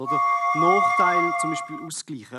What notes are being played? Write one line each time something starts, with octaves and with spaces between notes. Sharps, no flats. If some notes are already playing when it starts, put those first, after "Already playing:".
F5 C#6 D6